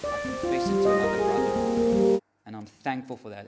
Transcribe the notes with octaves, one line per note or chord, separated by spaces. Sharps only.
D5
C4
F4
G3
D#5
A#4
G#4
C4
A#3
A#3
G3